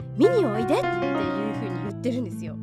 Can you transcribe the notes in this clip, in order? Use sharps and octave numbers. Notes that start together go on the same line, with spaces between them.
F4
F#4
F4
C#4
D#4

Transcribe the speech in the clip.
見においでっていう風に言ってるんですよ。